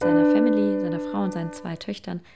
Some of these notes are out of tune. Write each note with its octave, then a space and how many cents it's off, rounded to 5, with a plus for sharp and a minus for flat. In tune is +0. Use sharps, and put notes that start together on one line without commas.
D4 +15 B4 +25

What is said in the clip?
seiner Family, seiner Frau und seinen zwei Töchtern